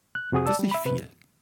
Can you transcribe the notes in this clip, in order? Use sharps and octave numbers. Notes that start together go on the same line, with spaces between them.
F#6
F2 C3 F#4 G#4 D#6
D5 A5 E6
G3
E5 B5
C3 B4